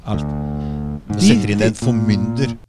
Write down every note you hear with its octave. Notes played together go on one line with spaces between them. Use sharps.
D2
G#2
A#2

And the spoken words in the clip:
Alt. Da setter inn en formynder.